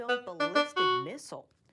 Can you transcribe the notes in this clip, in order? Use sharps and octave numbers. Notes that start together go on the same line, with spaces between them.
B3
D4
D4
F#4